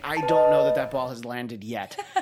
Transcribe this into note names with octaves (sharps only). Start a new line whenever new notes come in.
A5
B4
D#5